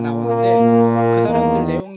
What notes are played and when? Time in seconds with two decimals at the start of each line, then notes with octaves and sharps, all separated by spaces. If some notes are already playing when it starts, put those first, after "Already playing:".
Already playing: A#2
0.25 A#3
0.60 A#2
0.94 A#3
1.28 E2 D#3 A#3